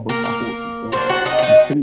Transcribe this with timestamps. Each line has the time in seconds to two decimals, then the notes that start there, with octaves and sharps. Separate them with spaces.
0.09 A#3 A#4
0.25 A#3 A#4
0.92 F#3 A#3 C4 D4 C5
1.09 F#4 F#5
1.25 D#4 D#5
1.38 F#5
1.42 D#4 D#5